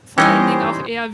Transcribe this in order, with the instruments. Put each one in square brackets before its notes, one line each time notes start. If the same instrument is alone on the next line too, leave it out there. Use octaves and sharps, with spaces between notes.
[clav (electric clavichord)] E3 C#4 D#4 [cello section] G3 C5 [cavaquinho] G4 D#5 G#5